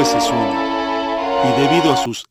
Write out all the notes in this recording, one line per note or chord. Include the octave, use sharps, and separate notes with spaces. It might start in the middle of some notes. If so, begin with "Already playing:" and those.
Already playing: A#3 D4 F#4 A#4 D5
C#4 E4 A4
C#4 F4 A#4 C#5 F#5